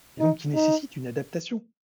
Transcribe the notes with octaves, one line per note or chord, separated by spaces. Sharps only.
D#4
D#4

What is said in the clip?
et donc qui nécessitent une adaptation